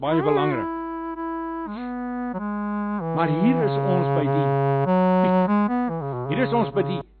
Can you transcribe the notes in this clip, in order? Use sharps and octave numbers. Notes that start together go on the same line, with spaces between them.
E4
G#4
F#4
E4
E4
G#3
B3
F#3
G#3
E3
C#3
C#3
F#3
G#3
B3
E3
C#3
B2
C#3
C#3